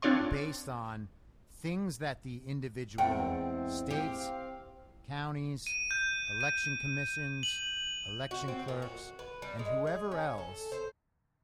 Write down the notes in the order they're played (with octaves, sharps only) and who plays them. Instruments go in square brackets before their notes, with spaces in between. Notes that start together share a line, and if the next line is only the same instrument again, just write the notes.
[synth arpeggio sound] C4 D4 F4 C#5 D5 C6
[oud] E2 [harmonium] G#2 C4 [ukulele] F#5 G5
[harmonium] C4 F5 [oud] G4
[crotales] D#7
G6
D#7
F#7
[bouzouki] F#4
C4
A#2
F#4
B4
G3
G#3
G#4
C#4
A4
C5